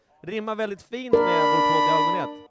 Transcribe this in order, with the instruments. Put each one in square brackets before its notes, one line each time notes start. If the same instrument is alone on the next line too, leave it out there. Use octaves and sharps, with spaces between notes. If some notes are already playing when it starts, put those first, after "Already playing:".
[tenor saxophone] D4 [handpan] A#4 [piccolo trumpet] B5